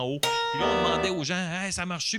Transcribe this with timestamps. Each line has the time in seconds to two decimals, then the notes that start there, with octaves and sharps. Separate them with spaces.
0.23 A#4
0.60 D#2 B3 D5 E5